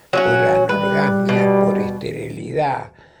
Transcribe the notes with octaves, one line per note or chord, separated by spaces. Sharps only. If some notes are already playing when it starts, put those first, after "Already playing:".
F#3 C#4 F#4
G3 B4
B2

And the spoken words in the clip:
por anorgasmia, por esterilidad,